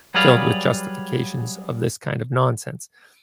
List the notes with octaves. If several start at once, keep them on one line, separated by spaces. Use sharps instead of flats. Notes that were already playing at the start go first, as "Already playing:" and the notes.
F#3 G3 G#4 B4 D5 F5